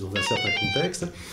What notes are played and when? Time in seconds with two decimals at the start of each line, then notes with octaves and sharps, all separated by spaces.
0.16 C#5
0.27 A#5
0.37 F#5
0.47 F5
0.57 G5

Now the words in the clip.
dans un certain contexte.